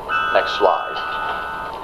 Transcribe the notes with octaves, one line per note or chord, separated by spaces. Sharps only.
D#6 E6 F#6 G6 E7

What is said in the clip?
Next slide.